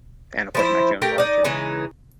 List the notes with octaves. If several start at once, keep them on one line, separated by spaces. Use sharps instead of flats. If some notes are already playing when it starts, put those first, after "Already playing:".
F3 E4 C5
A3 G4 A#4 G5
D#4 D5
C#3 E3 G#3 D#4